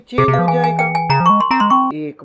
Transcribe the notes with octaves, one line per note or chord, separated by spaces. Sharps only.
C3 G#4
C3
F5
F3
E3 G#5
G#5
G5
G#5
C#3 A#5
F3
G#3 C#6
C6
C4 A#5
G#3 C6
C4 C#6